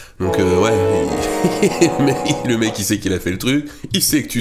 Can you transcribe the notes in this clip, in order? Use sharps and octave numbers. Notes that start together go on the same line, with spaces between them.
E3 C#4 A4
G#2 D3 F#3 G#3 A#3 D#4
E2 A#2 D#3 F#3 B3 C#4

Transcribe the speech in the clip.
Donc, euh, ouais, il- le mec- le mec, il sait qu'il a fait le truc, il sait que tu